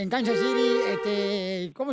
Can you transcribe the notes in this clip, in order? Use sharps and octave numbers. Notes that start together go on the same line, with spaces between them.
G4 A#4